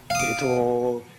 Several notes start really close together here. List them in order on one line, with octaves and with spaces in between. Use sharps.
F5 D#6 D6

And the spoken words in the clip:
えっ、ー、と、